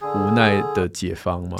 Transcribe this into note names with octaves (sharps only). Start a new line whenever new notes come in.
D3 G#4